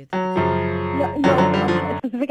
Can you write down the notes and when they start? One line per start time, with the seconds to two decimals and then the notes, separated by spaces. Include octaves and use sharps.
0.13 F#3
0.36 F#2 C#3 F3
1.24 F#2 D3 F3 F#3
1.38 F#3
1.54 G3
1.68 F3